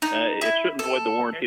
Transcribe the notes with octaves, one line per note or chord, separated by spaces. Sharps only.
D#4
E4
A4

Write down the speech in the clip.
Uh, it shouldn't void the warranty. Okay.